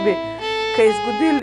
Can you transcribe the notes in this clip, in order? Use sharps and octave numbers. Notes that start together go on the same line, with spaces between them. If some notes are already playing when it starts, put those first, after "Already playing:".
Already playing: E4
A4
G#4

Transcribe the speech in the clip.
bi kaj zgodil,